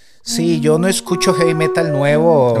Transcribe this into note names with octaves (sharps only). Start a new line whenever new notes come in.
A#3
F#4
D5
A#3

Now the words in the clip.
Sí, yo no escucho heavy metal nuevo.